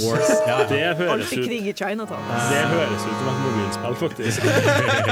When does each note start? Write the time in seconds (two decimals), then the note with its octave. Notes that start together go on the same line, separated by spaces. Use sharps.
0.12 D#4 A4 D5 D#5
2.04 G#2 F3 F#3 A#3 F#4 G#4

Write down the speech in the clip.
Wars. Ja, ja. Det høres Alltid krig i Chinatown. altså. det høres ut som et mobilspill, faktisk.